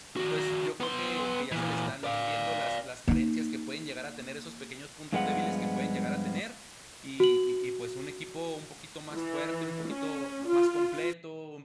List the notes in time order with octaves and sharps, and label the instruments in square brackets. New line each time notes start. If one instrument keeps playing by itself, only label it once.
[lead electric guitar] D#3 F#4
B3 C6
A#2 E3
D5 F5
[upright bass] A#3 D#4
[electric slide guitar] G2 F3 G#3 B3 F4 F#5
[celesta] F#4 F#7
[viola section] E3
C#4
F4